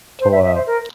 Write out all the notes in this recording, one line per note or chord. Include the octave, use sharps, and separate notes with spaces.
C5
E5
E5
C5
A#4